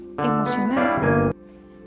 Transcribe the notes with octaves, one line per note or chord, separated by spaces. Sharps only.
D3
B3
G3 D4 E4 C#5 D5 F5
G1 A#3 G#5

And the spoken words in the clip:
emocional,